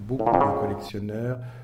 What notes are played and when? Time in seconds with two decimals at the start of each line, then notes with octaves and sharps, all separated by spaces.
0.19 A2
0.26 A#2
0.34 F2
0.41 C#3